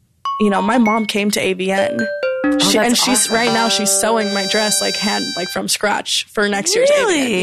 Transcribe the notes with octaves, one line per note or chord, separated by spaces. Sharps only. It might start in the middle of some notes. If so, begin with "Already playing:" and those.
C#6
A#5
C#7
D5
G6
C5
D4
G5
G3
G5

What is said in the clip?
you know, my mom came to AVN. She, and she's awesome. right now she's sewing my dress like hand like from scratch for next year's Really?